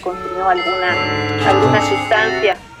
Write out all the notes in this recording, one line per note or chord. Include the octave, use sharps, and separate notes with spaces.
F#3 A4
E6 C7
G#2 D3 B6 C7 F7
C4 D4 G#4 E6 E7 F7
C#7
C3 F#4 F#5 A6 A#6 E7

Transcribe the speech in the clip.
consumió alguna, alguna sustancia.